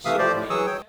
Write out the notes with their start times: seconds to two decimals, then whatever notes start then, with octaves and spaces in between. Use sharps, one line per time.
0.05 C3 E3 A3 E5 F5 D#6
0.18 F3 A3 G4 C5 D5
0.34 A2
0.50 E3 F#3 G#4 C#6 D#6 E6
0.66 C#5 G5